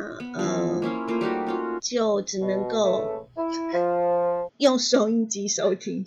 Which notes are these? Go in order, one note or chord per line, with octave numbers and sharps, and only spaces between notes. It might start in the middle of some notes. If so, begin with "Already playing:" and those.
B3
E3 F3
A#3 C#4 E4 F4
A3 A#3 F4 C5
G3 D#4 F#4 G4
C#4 F4 F#4
B2
C#3 E3 A3
E4
F3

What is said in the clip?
呃就只能够用收音机收听。